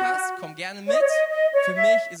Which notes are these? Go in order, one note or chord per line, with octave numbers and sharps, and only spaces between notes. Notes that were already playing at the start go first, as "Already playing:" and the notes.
Already playing: F#4
C#5
D#5
C#5
D#5
D#5
C#5
E5